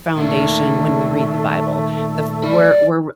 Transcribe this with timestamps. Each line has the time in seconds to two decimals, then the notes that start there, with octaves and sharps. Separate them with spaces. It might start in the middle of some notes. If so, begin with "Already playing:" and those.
0.17 A#2 D#3 A3
2.44 D5 B5